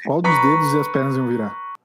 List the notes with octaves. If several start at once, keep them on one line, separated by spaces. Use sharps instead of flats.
B4 A#5 C#6 B6